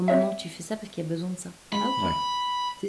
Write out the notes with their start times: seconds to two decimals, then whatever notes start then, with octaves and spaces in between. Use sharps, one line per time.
0.08 C4 C#5 E5
1.72 G#3 B5